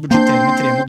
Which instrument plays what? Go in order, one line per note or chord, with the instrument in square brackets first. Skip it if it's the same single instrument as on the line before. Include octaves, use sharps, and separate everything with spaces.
[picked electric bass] A#3 D4 [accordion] C4 C6 G6